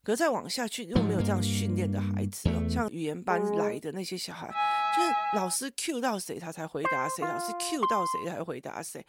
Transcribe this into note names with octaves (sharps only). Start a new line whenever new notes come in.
G#2 F3 F#3
G2 A#3
E2 A3
G#3
E5 G#5
C5
F4
C6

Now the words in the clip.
可是再往下去，如果没有这样训练的孩子哦，像语言班来的那些小孩，就是老师 Q 到谁他才回答谁，老师 Q 到谁才回答谁。